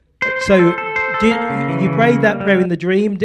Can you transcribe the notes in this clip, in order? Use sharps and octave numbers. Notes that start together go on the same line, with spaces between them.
C5
C5
A4
A4
C5
A4
A#3
C#3
E3
C#3
A#3
G3
G3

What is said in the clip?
so, did you prayed that prayer in the dream?